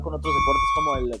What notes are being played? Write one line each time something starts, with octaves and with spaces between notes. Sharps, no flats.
C#6 D6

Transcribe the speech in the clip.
con otros deportes como el,